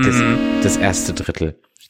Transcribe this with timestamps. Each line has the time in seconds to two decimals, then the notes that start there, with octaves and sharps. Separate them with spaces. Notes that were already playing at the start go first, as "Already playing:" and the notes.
0.12 A#3 C#4 D#4